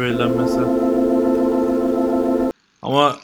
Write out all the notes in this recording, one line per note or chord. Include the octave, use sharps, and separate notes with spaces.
A#3 C4 E4 F4 A4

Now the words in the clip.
belirlenmesi. Ama